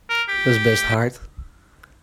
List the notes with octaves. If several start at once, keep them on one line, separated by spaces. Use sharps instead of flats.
A#4
G4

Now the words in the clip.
dat is best hard.